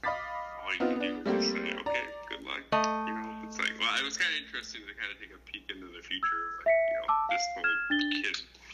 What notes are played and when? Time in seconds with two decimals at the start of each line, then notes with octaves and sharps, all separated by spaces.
0.04 D#5 F5 B5 D6 A6 B6
0.80 B3 C4 D#4 F4
0.96 B3 D4
1.26 G3 A3 A#3 C4 G4
1.86 D5 A#5
2.72 A3 D#5
6.23 E6 G#6
6.66 E5 B6 C#7
7.08 A5 D6 E6
7.29 F5 C7
7.64 F6 G#6 E7
7.90 D4 A6 G7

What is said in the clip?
all you can do is just say okay, good luck. You know, it's like well, it was kind of interesting to kind of take a peek into the future of like you know this whole kid